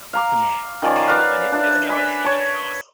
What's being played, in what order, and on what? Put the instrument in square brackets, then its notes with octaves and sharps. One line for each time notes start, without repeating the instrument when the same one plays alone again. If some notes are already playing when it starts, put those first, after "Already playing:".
[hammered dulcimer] F5 A#5 D6
D#3 F3 C#4 D5
B4 D5 F5 F#5
D4 E5
G#5 B5 D6
C#5 A5